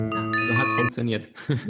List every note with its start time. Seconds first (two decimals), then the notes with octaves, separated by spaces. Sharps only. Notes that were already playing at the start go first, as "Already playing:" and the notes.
Already playing: A2
0.12 D#6
0.33 A6 D#7
0.56 C#6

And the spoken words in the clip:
Ja. Also hat es funktioniert.